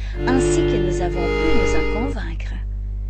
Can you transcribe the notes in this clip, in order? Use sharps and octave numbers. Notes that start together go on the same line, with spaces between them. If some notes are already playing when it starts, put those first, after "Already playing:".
D3 F4
G2 G#4 A#4